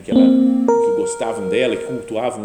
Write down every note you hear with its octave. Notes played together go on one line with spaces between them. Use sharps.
A#3 C4
A#4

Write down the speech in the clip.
que ela que gostavam dela, que cultuavam